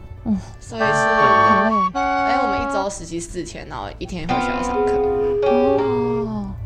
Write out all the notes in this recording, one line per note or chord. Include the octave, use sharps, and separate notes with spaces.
A3 D5 G5
C#6
C#6
C#4 F#5
B3 C4 F4
G#4
C#4 G4
A#3